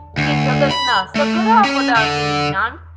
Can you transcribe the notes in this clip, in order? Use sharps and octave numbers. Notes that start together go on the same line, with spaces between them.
D2
B5
A3
C#4
D3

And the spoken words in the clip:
કે જગતના સઘળા પદાર્થોનું જ્ઞાન